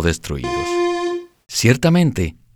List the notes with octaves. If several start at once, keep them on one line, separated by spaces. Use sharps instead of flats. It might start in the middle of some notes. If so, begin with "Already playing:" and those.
F4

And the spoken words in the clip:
destruidos. Ciertamente,